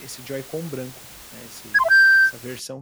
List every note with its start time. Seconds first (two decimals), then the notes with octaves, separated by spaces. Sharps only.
1.75 G#6
1.80 C6
1.85 E5
1.90 G6